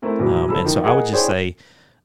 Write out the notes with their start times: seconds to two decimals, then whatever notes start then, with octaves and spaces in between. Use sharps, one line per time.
0.02 A3 C4 E4 A#4
0.19 A#1 E3 F#3
0.49 F#1 A4 B5 E6
0.65 D#3 F3
0.84 G#4 A#4 D#5 F#5
1.12 D4 E4 G#4 C5 C#5 G5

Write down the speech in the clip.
Um, and so, I would just say